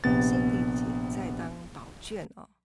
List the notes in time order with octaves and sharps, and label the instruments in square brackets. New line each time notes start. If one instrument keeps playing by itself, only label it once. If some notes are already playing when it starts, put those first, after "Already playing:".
[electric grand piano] A#1 C3 B3 A6